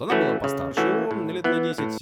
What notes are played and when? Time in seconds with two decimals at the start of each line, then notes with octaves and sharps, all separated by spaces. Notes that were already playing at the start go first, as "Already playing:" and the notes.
0.10 E3 A3 C#4 F#4
0.44 C#3
0.77 E3 A3 C#4 F#4
1.11 A2
1.44 E3 B3
1.78 A2